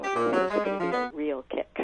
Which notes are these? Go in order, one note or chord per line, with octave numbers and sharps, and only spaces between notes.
G4
A#2
F#3
G#3
G3
F3
B3